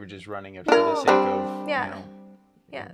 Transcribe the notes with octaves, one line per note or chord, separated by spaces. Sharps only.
D4 A#4
G3 C4 D4